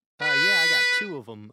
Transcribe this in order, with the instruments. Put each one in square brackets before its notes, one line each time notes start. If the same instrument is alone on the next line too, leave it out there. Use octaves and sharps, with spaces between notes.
[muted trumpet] B4